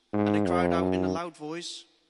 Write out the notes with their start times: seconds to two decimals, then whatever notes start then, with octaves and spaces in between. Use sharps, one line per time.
0.13 G#2
0.46 F2
0.78 F#2